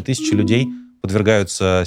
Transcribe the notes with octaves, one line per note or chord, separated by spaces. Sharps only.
D#4
E4
B3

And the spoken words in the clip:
тысяч людей подвергаются